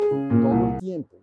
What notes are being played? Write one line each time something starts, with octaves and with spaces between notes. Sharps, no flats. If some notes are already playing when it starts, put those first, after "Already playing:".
Already playing: G#4
C#3
A#2
C2